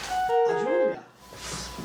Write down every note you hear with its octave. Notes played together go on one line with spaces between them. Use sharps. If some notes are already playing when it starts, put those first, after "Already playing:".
F#5
A#4
G#4
C5